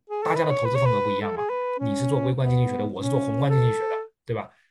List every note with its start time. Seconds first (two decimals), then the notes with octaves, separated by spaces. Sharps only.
0.10 G#4
0.23 A4
0.36 B4
0.50 C#5
0.65 B4
0.75 C#5
0.86 B4
1.22 A4
1.37 G#4
1.50 B4
1.79 C#4
2.36 B3
2.94 C#4
3.50 A4